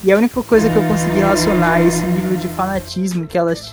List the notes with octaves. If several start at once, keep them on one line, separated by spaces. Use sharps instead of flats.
E3 D#4 F4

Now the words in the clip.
E a única coisa que eu consegui relacionar a esse nível de fanatismo que elas